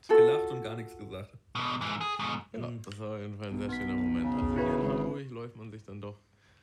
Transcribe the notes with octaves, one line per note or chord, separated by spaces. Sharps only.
F4 F#4 A4
E2 B2
G#2 E3
G#4
G#2 B2
B1
B3 B6
C#3
E4 F#4 B4
G#1